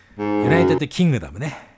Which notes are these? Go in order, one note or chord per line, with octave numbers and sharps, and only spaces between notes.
G#2
F#2